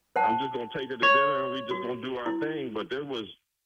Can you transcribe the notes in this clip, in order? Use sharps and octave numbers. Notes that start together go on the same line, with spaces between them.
C5 F#5 A5
C#5
F#4
E4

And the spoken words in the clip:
I'm just gonna take her to dinner and we just gonna do our thing. But there was,